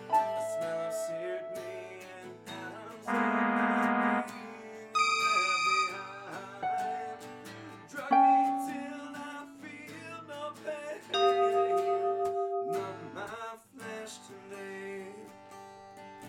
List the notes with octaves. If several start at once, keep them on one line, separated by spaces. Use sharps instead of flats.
E5 A5 B5
G#3 A#3 B3
D#6 D7
F#5
C#4 G5
G4 F5 D#6